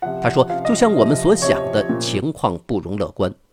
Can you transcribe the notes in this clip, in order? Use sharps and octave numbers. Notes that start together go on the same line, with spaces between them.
C3 F3 F#5
C3 F3 F5
D#5
C3 F3
C3 F3 C#5
A#2 F3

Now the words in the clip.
他说：“就像我们所想的情况不容乐观，